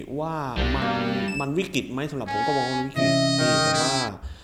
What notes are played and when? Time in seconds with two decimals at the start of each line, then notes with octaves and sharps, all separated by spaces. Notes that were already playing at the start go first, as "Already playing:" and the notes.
0.57 C2 G3 D4
0.81 A#3
1.28 E7
2.28 C#4 G#5
2.97 C3 E3 C#4 D#5 E5
3.38 D#3 G5
3.74 E4